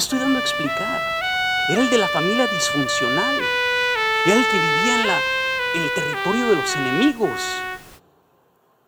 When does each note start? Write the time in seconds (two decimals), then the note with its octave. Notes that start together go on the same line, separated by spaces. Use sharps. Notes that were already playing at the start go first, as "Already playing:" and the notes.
0.11 D5
0.67 E5
1.22 F#5
1.76 D5
2.85 D5
3.40 B4
3.96 A4
5.05 C5
5.60 B4
6.14 G4
6.70 F#4
7.24 F#4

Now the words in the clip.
estoy dando a explicar. Era el de la familia disfuncional. Era el que vivía en la, el territorio de los enemigos.